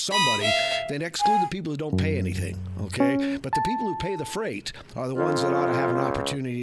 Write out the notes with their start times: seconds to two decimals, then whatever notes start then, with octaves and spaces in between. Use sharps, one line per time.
0.11 B5 D#6
0.41 E5 F5
1.20 G#5
1.93 F#2
3.00 C#4
3.53 A5
5.16 F2 F4
5.93 C#2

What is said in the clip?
somebody, then exclude the people who don't pay anything. Okay, but the people who pay the freight are the ones that ought to have an opportunity